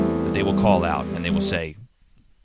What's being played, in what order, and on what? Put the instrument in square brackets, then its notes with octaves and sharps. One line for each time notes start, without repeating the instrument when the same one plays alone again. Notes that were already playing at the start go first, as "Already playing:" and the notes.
Already playing: [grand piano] E2 E3 A3 C4 E4 [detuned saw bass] G3
[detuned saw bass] G3